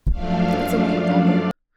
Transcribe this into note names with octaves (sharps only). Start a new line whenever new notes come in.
F#2 F3 A3 D4 F5
D5